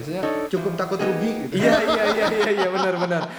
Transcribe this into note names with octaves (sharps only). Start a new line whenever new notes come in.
D4 D#4 A4 C#5
E3 F3
A#3 B3 D#4 G4 G#4
E3 F#3 G3 C#4 G4 D#5
G#4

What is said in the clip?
Maksudnya Cukup takut rugi gitu. iya iya iya iya iya benar benar.